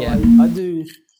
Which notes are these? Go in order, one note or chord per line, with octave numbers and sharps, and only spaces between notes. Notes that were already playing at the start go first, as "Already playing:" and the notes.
B3
G#3
D#4
A#3